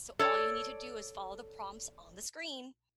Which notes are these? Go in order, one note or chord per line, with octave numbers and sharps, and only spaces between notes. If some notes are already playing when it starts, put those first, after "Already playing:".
A4 C#5 D5